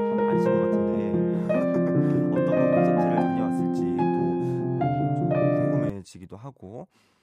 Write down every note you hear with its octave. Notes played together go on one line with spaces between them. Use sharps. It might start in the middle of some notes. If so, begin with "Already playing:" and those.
Already playing: G#3 A#4
G#3
A#4
F3
C5
F3
G#3
G#3
F3
F3
D#5
C4 D5
F3
D3
D3
D3 C5
D#5
C4 D5
D#5
F3 F5
C4 G#5
C4 G5
C4
F3
F3
F3 G#5
F3
C3
C3
D3 F5
D3
F3
D#5
D5
D3
D3